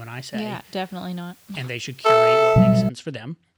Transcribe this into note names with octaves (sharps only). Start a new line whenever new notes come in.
A4 E5
B2 F#3 G3